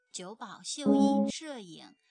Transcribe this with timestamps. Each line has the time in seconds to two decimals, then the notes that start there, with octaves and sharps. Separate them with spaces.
0.86 G#3 C#4